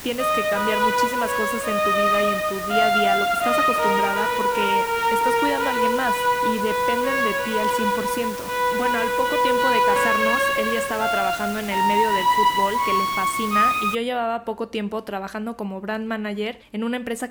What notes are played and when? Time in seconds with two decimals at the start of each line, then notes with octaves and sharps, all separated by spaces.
0.20 D#5
0.56 B4
1.27 C#5
1.64 D#5
2.72 F5
3.07 F5
3.44 D#5
3.79 A#4
4.16 B4
4.52 A#4
4.88 A#4
5.24 A#4
5.61 B4
5.96 B4
6.68 B4
7.05 C#5
7.40 B4
8.49 B4
8.84 B4
9.21 B4
9.57 B4
9.93 C#5
11.01 F5
11.73 A#5
12.09 B5
12.80 C#6
13.52 D#6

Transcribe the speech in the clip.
tienes que cambiar muchísimas cosas en tu vida y en tu día a día, lo que estás acostumbrada, porque estás cuidando a alguien más y dependen de ti al 100%. Bueno, al poco tiempo de casarnos, él ya estaba trabajando en el medio del fútbol, que le fascina, y yo llevaba poco tiempo trabajando como brand manager en una empresa